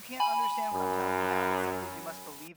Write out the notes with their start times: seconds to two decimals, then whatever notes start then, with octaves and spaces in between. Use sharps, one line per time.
0.20 G#5 B5
0.74 F#2